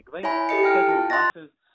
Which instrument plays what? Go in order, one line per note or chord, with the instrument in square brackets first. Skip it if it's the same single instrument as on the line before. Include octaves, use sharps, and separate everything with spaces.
[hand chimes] E4 C#5 E5 G#5 B5
G4 A4 D#5 C#7
E4 G5 F6 D7
F4 A5
D#5 C6 F#6 A6 A#6